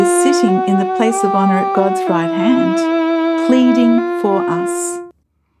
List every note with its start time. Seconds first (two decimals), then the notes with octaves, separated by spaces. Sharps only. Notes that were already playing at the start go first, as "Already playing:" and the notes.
Already playing: F4
0.49 F#4
1.13 G4
1.75 F#4
2.07 E4
3.65 E4
3.98 F4
4.29 F4